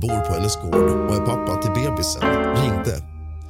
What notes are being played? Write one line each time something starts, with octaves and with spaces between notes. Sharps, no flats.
G#4 F5
G3 G#3 D#4 F#4 A#4 C#6
F#3 A3 C4 C#4 A4 C5 D5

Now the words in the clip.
bor på hennes gård och är pappan till bebisen, ringde.